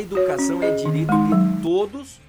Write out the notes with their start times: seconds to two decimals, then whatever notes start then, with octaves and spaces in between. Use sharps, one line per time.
0.15 F#4 C#5
0.39 C#4
0.62 G#4 D#5
0.85 D#3
1.09 G#3 D#4
1.32 F#3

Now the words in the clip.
educação é direito de todos